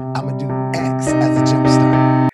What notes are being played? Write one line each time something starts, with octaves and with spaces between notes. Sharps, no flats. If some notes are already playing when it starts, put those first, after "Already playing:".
Already playing: C3
G3
C3
C3
C3 D#4
C3
C3 D#4
C3